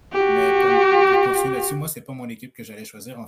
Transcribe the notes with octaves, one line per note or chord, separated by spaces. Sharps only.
F#4 G4